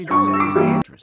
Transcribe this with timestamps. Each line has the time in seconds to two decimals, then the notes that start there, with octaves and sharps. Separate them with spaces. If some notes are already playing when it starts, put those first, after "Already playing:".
0.10 G2 C#6
0.33 E6
0.40 D6
0.56 E3 G3 A#3